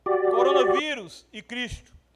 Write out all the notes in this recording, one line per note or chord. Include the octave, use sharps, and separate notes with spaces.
F#4 G4 D5